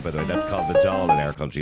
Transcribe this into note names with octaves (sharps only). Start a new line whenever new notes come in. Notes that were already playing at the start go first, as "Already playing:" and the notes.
G3
D#4
G5
C#5
C4
G#5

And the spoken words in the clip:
By the way, that's called the Dáil in our country.